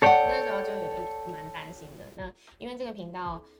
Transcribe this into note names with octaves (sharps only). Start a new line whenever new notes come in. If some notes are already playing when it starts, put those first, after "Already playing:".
A4 C#5 D5 F#5 G5